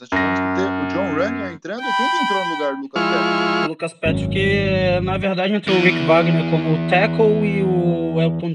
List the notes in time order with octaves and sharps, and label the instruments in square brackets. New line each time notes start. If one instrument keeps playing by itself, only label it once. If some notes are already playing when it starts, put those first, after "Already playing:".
[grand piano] F#2 A#6
[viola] G5 B5
[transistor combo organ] F3 G#3 E4 C#6 F6
[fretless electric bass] G#1 F#2 C#4
[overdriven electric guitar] E2 E3